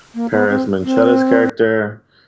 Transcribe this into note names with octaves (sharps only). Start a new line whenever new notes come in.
A#3
B3
C4
C4